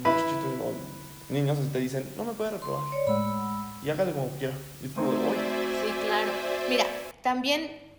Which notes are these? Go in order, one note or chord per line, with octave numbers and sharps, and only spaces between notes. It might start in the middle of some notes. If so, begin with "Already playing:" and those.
E4 B4 B5
C6
C#5 D5
A2 G#3 F#5 B5 E6
A3 C4 D#4 F#4 C5 D5 E5 G#5